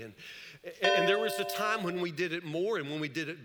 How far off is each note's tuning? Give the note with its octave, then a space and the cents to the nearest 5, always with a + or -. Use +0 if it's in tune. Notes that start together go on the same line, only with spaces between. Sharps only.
G4 +0 D5 +0 F5 +0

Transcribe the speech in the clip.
And, and there was a time when we did it more and when we did it